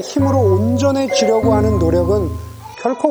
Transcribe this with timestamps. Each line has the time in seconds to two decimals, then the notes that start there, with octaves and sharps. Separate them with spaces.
0.19 G2 C#5 B5
1.08 C5 C#5 F#5 C7
1.42 E2 A2 C4 C6